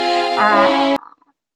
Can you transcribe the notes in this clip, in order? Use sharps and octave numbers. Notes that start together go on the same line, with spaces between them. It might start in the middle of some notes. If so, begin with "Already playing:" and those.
Already playing: C4 F4 G#4 F5
C#4 E4 G#4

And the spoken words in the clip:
à